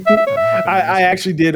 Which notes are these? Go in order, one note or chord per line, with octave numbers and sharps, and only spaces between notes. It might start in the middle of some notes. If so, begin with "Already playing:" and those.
E5
E5
C#5
E5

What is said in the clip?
uh, I, I actually did.